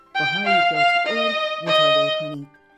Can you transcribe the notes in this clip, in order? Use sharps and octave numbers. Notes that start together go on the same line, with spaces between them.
G5
F5
F5
D#5
D#5